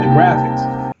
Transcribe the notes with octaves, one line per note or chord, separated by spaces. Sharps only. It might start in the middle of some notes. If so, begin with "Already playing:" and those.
Already playing: C3 G3 A#3 D#4 G5 A5